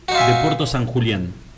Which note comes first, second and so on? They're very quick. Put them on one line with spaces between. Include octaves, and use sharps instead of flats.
F#4 D#4 F4 E5 G#5